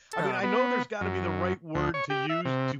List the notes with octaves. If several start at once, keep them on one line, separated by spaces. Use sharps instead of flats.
A4
B3
F#2
D2
C#5
G4
E5
C3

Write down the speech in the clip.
I mean, Um, I know there's got to be the right word to use to